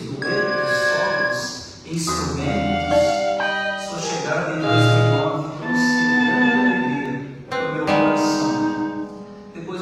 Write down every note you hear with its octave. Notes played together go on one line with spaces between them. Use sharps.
F#4 C5 D5 G#6
E2 F3 F#4 D#6
D4 F5 F#5
G3 D#4 D5 C#6
D#5 G5 B5
A#4 G#5
A#2 G#3 F5
B3 A5
C4 B4
G3 G#3 B3 D#4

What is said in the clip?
duetos, solos, instrumentos. Sua chegada em 2009 trouxe grande alegria para o meu coração. Depois